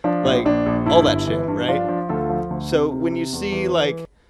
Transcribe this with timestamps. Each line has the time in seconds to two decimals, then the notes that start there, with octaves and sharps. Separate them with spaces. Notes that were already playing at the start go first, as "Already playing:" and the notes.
0.04 F3 D4
0.25 A#1
0.45 A#1 D4
0.66 A#1
0.86 G2 E4
1.07 G1
1.28 E3
1.48 G2
1.68 F3 D4 F4
1.88 F3
2.09 D2 F4 A4
2.30 F3
2.50 D2
2.71 C3
2.91 C3
3.12 C3
3.33 E2
3.52 E3
3.74 E3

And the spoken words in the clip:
like all that shit, right? So when you see like